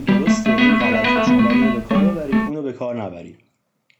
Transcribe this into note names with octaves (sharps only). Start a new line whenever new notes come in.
G3
A3
A3
B3
A3
B3
A3
B3
A3
B3
A3
B3
A3
A3
G3
A3